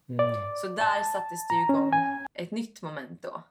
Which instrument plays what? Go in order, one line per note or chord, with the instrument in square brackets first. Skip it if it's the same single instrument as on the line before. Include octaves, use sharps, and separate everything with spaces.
[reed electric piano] D5
A5
A#5
C#4
G#5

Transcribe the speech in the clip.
Mm. Så där sattes det igång ett nytt moment då.